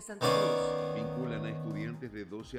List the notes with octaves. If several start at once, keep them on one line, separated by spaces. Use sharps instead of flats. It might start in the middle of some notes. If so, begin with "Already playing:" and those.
D#3 B3 C#4 D5 F5 D#6